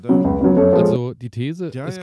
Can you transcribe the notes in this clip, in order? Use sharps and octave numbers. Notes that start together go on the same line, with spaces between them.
C#3 F#3
C#2
C#3 F#3
F#2 A4 C#5
F3 G#3